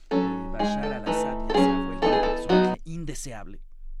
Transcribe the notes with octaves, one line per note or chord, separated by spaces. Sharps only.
F#3 C#4 A4
G#3 D#4 G#4
A4
E3 A3 D#4 B4
A4
F#3 C#4 G#4
E3 B3 D#4 A4
G#4
A4
F#3 B3 D#4 F#4